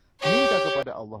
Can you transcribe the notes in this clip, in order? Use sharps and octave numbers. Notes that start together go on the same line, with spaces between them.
G4 C#5